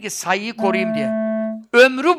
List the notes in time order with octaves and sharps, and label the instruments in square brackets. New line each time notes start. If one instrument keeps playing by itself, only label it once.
[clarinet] A3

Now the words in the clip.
ki sayıyı koruyayım diye. Ömrü